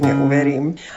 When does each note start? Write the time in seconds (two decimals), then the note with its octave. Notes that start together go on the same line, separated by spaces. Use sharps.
0.03 C#3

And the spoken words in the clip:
neuverím.